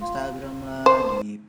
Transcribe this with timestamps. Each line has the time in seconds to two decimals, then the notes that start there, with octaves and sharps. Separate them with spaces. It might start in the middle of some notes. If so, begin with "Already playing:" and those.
Already playing: F4
0.86 C5